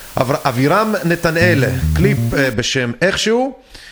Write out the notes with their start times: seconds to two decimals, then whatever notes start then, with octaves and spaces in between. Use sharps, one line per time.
1.41 A2
1.58 C3
1.82 D#2
2.02 C#3
2.17 A#2
2.33 C#4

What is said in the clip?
אב, אבירם נתנאל, קליפ אה, בשם איכשהו,